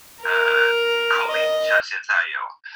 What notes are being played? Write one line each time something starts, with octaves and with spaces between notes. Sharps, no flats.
A#4
D#5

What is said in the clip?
呃口令，像现在有